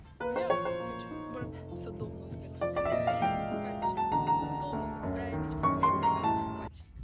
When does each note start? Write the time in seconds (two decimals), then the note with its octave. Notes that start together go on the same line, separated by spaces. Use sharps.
0.20 A#3 B4
0.36 C5
0.50 F3 C#5
0.65 C5
0.80 A#3
1.11 D#4
1.41 F1
1.71 F3
2.01 F1
2.32 F1
2.61 F3 D5
2.76 D5
2.85 E5
2.92 A#2 D#5
3.07 F5
3.22 G#3 G5
3.52 G#3
3.82 F#3 A#5
3.97 A5
4.12 D3 A#5
4.27 A#5
4.42 D3
4.73 D2
5.03 F#2
5.32 D#3
5.63 F#2 C#6
5.83 C6
5.93 G3
6.03 A#5
6.23 A2 A5